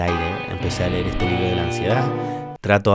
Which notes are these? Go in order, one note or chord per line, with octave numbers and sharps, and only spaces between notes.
B3 G4 G#4 C5
F#1 C2 B2 C4 D#4
A#2 D4 G4 F#5
D3 B3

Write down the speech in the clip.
aire. Empecé a leer este libro de la ansiedad. Trato